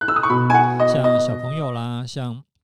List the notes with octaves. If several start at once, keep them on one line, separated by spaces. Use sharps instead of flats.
F#6
E6
D#6
C#6
B2 B5
G#5
F#5
D#5
D#5